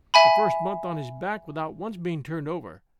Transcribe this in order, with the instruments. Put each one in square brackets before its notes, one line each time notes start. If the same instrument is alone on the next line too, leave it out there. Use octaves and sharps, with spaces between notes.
[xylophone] E5 G#5 B5